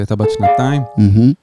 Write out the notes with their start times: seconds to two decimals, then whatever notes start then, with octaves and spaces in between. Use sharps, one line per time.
0.23 A4
0.43 G#4 D5 F5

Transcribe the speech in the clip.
הייתה בת שנתיים.